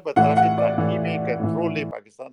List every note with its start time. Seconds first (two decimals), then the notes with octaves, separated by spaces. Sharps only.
0.16 A2 E3 F#5
0.37 F#5
0.58 D5
0.78 A2 E3
1.40 A2 E3